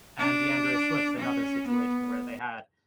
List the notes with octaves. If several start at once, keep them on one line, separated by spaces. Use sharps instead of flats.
D4
C#4
B3